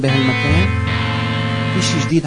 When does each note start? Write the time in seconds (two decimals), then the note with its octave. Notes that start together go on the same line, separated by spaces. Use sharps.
0.08 A2 B3 C4
0.49 F2
0.87 D#2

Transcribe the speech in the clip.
بهالمكان؟ في شيء جديد